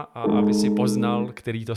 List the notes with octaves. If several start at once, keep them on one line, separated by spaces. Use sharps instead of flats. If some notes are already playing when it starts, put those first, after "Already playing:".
G#3 D#4 A4